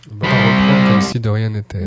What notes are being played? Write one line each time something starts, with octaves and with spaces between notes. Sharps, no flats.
G3 C5